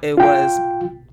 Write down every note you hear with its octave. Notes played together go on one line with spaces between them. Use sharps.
F4 G5